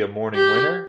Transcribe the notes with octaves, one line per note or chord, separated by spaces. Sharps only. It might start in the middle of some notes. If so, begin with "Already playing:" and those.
G4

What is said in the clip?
a morning winner,